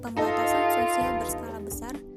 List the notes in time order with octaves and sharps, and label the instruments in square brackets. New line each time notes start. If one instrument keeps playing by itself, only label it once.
[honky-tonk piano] D#4 A4 D#5 [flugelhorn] F4